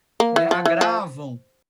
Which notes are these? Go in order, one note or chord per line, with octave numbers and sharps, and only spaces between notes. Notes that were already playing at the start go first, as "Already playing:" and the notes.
A#3
E3
F3
E3
F3